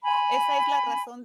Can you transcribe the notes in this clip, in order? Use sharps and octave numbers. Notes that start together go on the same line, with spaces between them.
G#5 B5